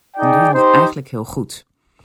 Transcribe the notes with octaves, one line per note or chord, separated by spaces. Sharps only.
D#4 G#4 D5 G5
D#4 G4 C5